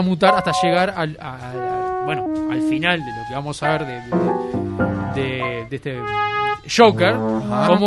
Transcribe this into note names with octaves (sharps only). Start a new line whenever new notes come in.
C#5 F#5 C6
F#4
D#4
G#5
E5 F#5 A5 F#6 A6 C7
F3 F#3 G#3 B3 E4 F4
B3 F#4 G4 G#5 A5
G2 F4
A#1 G2 F6
E5 C6 C7
G#4
A2
G#3